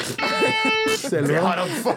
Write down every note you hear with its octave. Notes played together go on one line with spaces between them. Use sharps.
A4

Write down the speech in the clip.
Selv om-